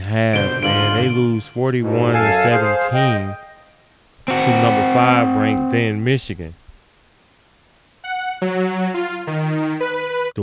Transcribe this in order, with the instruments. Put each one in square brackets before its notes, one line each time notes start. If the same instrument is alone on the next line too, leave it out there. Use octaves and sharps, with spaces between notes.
[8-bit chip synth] B2 D3 [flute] C5 [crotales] D7 G7
[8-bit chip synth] G#2 D3 [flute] F4 [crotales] D7 F#7
[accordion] G#2 B2
F#2 A4 F5 G#5 A5
G#4 C5 F5
D#5 G5
[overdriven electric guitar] C4 F#4
[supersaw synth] F#5
F#3
F4
D#3
B4